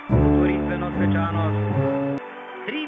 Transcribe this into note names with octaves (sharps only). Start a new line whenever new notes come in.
D2
G2
G#2
C#3